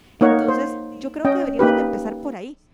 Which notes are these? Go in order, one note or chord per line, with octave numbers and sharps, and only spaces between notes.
A#3 D#4 C#5 F#5
C5
C#4 D#5 G5
A#3 D#4 G4 B4